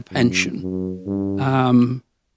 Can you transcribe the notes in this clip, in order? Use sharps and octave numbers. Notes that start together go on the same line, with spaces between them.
F#2
F#2
G2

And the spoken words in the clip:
pension. Um,